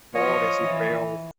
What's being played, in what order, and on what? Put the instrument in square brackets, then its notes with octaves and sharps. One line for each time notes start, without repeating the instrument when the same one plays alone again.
[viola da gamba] F3 [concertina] C#5 D#5
[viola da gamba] E3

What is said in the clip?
pobre, así feo,